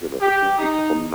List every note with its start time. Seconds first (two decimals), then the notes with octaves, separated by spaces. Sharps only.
0.21 G4
0.58 D#4